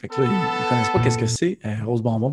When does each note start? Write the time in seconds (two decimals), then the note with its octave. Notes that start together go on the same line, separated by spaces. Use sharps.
0.11 B3 A4
0.97 A#2